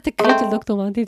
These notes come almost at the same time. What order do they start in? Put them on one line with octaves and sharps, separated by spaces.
G#3 A3 C4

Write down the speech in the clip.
תקרית של דוקטור מרטין